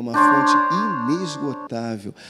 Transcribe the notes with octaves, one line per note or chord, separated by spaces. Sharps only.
D4 C5 C#5 A#5